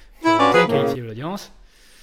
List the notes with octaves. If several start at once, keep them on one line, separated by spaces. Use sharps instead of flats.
E4
C#4 D4 F4 F#4 B4 D5
F3 F#3 G#4 B4
A2 C#3 A#3